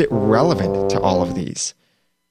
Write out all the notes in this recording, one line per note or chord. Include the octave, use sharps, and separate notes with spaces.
C3
G2
C4